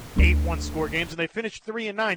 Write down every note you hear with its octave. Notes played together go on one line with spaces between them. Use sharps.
D2 D4